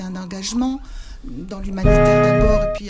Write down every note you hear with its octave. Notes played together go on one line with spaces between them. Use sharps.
B2 D#3 B3 G#4 D#5